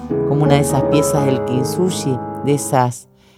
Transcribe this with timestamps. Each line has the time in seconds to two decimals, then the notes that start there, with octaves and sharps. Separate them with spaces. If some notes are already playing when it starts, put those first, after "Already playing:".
Already playing: D#2 B3
0.09 C#3 E3 G#3
0.45 D#2 C#4
0.69 D#4
0.81 C#3 E3 G#3
0.92 E4
1.16 G#2 G#4
1.52 D#3 A3
1.88 G#2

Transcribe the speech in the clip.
como una de esas piezas del kintsugi, de esas